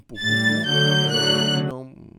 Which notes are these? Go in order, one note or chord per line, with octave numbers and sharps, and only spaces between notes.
A2 G3 A6
D3 F#3 A3 G6
D3 F#3 A3 F#6